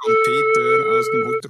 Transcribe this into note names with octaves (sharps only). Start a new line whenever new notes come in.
A4